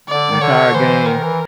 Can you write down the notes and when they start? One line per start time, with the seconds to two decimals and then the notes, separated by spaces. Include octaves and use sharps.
0.08 D3 D5
0.31 D#3
0.41 D3 C#5
0.74 E3 C5
1.07 D#3 A#4
1.23 E3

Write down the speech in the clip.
entire game.